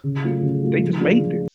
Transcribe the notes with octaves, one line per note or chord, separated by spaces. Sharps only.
C#3
F#3 A3 F4
C#3
F#3 A3 F4
F3
G#3 D4 F4
F3